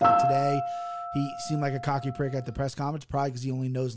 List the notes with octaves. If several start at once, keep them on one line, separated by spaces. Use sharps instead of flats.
F5 E6